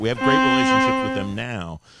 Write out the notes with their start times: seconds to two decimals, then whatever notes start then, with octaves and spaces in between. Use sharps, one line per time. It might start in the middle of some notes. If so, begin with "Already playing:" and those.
0.17 C4 C5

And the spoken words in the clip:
We have great relationships with them now,